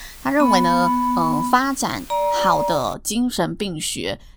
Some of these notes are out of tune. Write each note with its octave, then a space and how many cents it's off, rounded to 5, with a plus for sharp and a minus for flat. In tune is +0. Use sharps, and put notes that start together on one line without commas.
B3 +0 B5 +0
D5 -10 A#5 +25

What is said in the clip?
他认为呢，嗯、呃，发展好的精神病学。